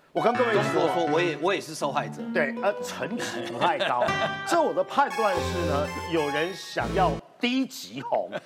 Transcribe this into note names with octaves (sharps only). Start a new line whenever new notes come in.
F#5
A#2
C#3
E5
F#5
D3
D2
A#3
B4
F#2
B4
F4
G4
G#5 A5 C#6
F2 G4 C5
A5 C6
G#5 C#6
A#6
A#1 E3 A3